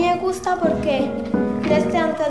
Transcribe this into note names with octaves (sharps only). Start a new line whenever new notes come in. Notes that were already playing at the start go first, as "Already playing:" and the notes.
Already playing: F#3 A#3 B3
G#3 B3
A#3 C#4
G#3 B3
F#3 A#3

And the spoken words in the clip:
me gusta porque no es tanto